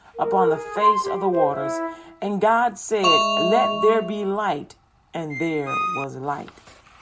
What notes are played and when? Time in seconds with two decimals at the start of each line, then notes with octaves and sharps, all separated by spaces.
0.16 A#4
0.36 A#4
0.48 G#4
0.79 C6
1.02 G4
1.31 C5
1.49 E4
3.03 G#3 E5 C#6 F7
5.31 C7
5.68 D#6